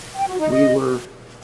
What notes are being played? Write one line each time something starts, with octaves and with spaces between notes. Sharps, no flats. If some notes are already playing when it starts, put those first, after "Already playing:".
G5
F#4
D#4
D#5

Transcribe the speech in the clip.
We were